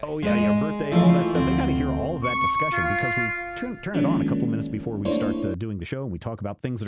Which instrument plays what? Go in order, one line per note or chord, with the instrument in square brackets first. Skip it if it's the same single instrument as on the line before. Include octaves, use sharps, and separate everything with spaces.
[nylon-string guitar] G#3 D#5
E3 F3 A3 C5
D2 C4
[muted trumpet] C#6
F4
[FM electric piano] D#3 F3 G#3 A#3 C#4 D4
A3 A#3 D4 E4 C5 C#5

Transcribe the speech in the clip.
Oh yeah, yeah, birthday, all that stuff. They got to hear all of that discussion because we turn turn it on a couple minutes before we start uh, doing the show, and we talk about things that